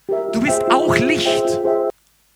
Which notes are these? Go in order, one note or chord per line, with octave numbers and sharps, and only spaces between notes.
G4 A#4 E5
F4
G#4 C5 E5 G5
F4
G#4 C5 E5 G5
F4
G#4 C5 E5 G5
F4
G#4 C5 E5 G5